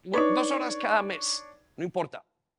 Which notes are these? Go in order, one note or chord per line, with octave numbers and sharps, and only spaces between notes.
D4 D#4 B4 C#5 C#6